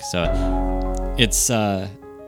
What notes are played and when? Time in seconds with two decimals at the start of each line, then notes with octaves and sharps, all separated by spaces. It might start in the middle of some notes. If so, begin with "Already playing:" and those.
0.23 F1 F#3 C#4 E5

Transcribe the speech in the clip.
So it's uh